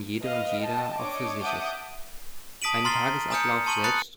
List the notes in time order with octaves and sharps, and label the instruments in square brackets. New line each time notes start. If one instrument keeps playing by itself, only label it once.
[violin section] B4 D#5 F5 F6
D#5 G5 A5
D4 C#5 D#5 D6
E5 F#5 A5 D6 D#6 G6
[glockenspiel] A5 D#6 B6 D7 D#7 F#7
A#5 C6 F6 A6 C7 G7
G#5 A#5 D#6 F6 G6 C#7
A5 C6 C#6 D#7 F#7
A5 B5 D#6 F#6 A6 C#7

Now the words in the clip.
jede und jeder auch für sich ist. Einen Tagesablauf selbst